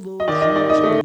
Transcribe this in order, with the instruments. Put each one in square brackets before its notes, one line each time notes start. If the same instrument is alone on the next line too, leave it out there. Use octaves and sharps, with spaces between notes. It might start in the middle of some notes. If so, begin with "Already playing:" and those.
[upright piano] D#5
D#3 D5
D#5
D#4 D5
D#5
A3